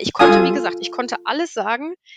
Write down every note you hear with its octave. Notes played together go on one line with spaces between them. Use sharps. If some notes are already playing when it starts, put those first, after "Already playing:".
F4 A4 F5 G#5 D#6